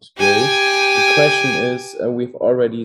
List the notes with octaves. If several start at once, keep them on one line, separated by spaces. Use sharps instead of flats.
G4 G#5